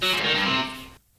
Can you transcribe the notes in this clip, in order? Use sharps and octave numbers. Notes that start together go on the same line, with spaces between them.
F#3
G#2
D#3
G2
C3